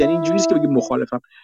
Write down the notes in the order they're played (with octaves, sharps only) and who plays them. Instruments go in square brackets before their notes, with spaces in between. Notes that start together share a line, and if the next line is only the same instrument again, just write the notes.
[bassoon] E4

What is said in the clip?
یعنی اینجوری نیست که بگیم مخالفم.